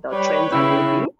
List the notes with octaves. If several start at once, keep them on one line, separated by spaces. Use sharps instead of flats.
G3 B4 C#5 G5
C#3 E4